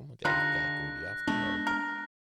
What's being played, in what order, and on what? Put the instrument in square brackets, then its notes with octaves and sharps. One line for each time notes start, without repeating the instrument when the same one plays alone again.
[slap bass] D3 [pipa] G3 D#4 F4 [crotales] F#6 A#6
[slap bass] G#3 B3 D4 [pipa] A3
[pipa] A#4